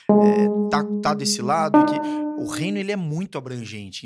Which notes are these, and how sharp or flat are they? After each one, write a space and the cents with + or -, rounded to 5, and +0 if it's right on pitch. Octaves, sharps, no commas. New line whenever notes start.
G#3 +5
D4 +45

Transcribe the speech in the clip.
é, tá, tá desse lado e que o reino ele é muito abrangente.